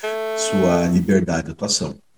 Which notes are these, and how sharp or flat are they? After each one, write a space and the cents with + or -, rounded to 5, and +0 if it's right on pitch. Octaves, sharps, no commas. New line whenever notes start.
A3 +0